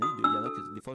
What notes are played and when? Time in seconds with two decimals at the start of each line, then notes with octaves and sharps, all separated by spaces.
0.02 F#4 D#6
0.24 D4 E6
0.46 A4